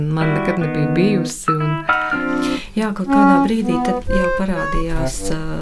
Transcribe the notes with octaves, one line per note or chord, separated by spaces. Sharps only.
G3 E4 F#4
D#3 B3
E6
E4
D#4 F#5 B5 E6 F6
F3 C4 D4 F6
C#4
B3
C5
C#5
C3
G2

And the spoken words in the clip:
man nekad nebija bijusi. Un, Jā, kaut kādā brīdī jau parādījās,